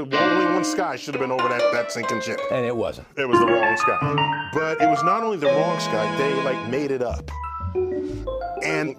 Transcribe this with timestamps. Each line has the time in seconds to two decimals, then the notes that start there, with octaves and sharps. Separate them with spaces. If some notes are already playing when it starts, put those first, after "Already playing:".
0.13 D4 D#4 F4 C5 D5
1.13 B3
1.39 F4
1.59 D5
1.75 E5
2.03 C5
2.38 C#5
3.33 F4
3.48 C#5
3.63 A5
3.80 D#6
4.02 D3
4.18 A#5
4.33 G6
4.56 A#4
4.80 F5
4.96 D6
5.45 E3 G#3 A#3 C#5 G#5
7.10 D2
7.31 B5
7.44 E6
7.60 F2
7.75 F#4
7.92 D4
8.09 G#1
8.27 C5
8.41 F5
8.57 G4
8.69 F6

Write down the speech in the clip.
only one sky should have been over that, that sinking ship. And it wasn't. It was the wrong sky. But it was not only the wrong sky, they like made it up. And